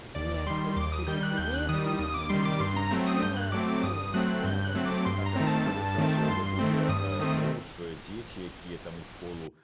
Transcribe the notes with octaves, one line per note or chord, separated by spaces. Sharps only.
D#2 D5
D#3 G3 C6
D#2 D6
D#6
D#3 G3 G6
F#6
D#2 G6
F#6
D#3 G3 D#6
D#6
D#2 D#6
D6
D#3 G3 C6
D6
G2 C6
A#5
F#3 A3 C4
D#6
G2 G6
F#6
F#3 A3 C4 D6
D6
G2 D#6
F#3 A3 C4 F#6
G2 G6
F#6
F#3 A3 C4
D6
G2 C6
A#5
D#3 A3 C4
A5
G2
D#3 A3 C4
G2 C6
D#3 A3 C4
G2 D#6
D#6
D#3 A3 C4